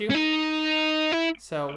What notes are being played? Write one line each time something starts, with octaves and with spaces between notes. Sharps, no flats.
C#4
D#4
E4